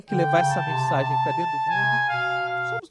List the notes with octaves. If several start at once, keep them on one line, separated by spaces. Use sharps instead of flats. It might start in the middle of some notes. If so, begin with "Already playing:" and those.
D3 G5
C#3
A5
C3
A5
C3 G#5
B2 F5
F5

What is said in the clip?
que levar essa mensagem para dentro do mundo somos